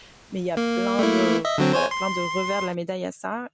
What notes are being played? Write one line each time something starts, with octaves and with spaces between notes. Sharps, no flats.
A#3
A3 A#3 E4
D#5 E5
D3 F#3 C4
C5 C#5 G#5
C6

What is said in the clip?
Mais il y a plein de voilà plein de revers de la médaille à ça.